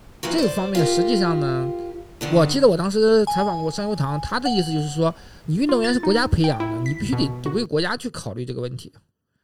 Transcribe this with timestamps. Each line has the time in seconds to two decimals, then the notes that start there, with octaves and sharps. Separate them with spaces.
0.23 E3 F3 A#3 F#4
0.38 C5 D5
0.75 F4 G4 A#4
2.21 G2 D3 D#3
3.27 G#5
4.45 F#5
5.69 F4
5.84 A6
6.03 D#4
6.44 G5
6.60 E4
6.86 B6
7.13 B2
7.46 F#4